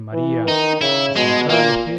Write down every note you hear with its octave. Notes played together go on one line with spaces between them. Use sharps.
E3
D#3 D#4
C#3 E4
B2 G#3
A#2 A#3